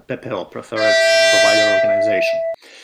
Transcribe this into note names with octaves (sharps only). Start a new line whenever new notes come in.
G4 E5